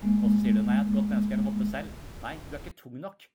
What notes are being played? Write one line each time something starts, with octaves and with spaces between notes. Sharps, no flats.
G#3 A#3